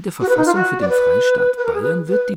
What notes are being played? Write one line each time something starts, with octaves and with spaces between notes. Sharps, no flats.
F#4
B4
D#4
F4
F#4
D5
B4
B4
A#4
G#4
B4
B4